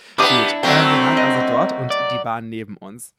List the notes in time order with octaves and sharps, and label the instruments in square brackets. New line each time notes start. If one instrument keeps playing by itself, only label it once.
[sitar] A#3 B3 [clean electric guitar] D4 E4 [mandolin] G4 D6 D#6
[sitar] F#3 A3 A#3 [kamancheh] C4 [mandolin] G5
[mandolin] D#5
[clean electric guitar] D5